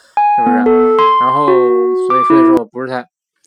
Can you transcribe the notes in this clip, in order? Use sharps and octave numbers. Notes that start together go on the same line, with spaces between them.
G#5
B3
A4
C6
F#4
D6
E4